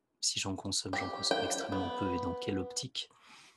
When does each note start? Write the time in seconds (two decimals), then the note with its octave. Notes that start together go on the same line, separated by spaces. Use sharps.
0.93 G4
1.31 G5
1.72 B3